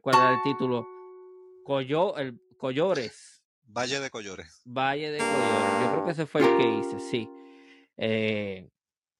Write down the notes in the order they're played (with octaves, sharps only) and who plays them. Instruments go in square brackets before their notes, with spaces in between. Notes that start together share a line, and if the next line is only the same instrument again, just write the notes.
[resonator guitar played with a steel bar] F#4 A5
[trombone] G2 [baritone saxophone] A#3
[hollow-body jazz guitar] C#4 F4 G4 A#4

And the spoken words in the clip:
cuál era el título. Coyo, el, Collores. Valle de Collores. Valle de Collores. Yo creo que ese fue el que hice, sí. Eh,